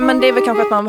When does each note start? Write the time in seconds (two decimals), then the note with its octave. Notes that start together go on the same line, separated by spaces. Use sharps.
0.01 D#4
0.19 G4
0.36 G4
0.54 G#4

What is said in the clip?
men det är väl kanske att man